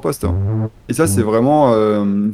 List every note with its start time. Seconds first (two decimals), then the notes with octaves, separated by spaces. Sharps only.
0.24 F2
0.36 G2
0.48 A2
1.05 G2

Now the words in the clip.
post. Et ça, c'est vraiment une